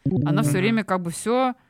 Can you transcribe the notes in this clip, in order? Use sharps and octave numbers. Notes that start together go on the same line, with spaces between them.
C#3
F#3
B2
D3